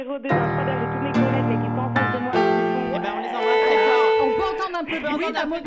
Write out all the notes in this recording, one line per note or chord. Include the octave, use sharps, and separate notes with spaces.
D#1 F4 A#6
A#2 D4
G#2 A6
F3 A3 G4
A4 B4